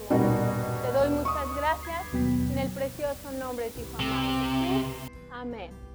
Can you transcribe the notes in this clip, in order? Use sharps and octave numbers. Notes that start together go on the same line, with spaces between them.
D#1 B2 G3 D#4 F#4 A#4
C#6 D#6
B5 G#6 C7
D#2 B2 F#3 B3 G5 B6
C3